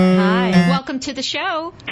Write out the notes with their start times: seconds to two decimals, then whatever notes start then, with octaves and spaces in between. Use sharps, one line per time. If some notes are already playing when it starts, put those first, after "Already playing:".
Already playing: F#3
0.53 F3